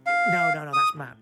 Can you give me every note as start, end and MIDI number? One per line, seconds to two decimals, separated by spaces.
0.06 0.53 77
0.73 0.89 87